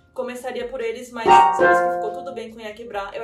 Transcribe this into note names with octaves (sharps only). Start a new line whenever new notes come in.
F#4 G4 A#5
F4 C5